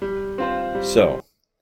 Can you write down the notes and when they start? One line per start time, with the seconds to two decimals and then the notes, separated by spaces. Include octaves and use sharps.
0.02 G3
0.38 C4 F4 C5
0.75 G3